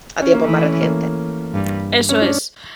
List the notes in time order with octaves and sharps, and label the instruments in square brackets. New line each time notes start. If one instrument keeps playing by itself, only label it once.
[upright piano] C#4
A#3
[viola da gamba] E3 [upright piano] A3
[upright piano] C#4
A#3
[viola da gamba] G2
[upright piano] C#4
D4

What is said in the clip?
a tiempos más recientes. Eso es.